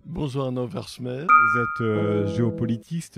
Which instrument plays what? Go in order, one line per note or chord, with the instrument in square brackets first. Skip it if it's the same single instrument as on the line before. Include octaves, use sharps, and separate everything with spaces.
[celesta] D#6 F6 D7
[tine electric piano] E3 G#3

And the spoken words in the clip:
Bonjour Arnaud Versmet. Vous êtes euh, géopolitiste,